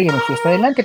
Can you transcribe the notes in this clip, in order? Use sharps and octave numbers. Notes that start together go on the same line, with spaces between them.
A#4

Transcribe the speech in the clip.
y yo me fui hasta adelante,